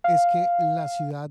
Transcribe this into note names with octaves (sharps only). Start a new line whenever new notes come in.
F5